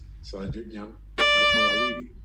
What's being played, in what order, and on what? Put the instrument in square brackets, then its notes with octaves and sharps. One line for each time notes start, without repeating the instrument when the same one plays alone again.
[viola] D5